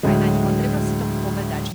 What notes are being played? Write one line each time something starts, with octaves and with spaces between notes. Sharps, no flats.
D2 A2 F#3 G#3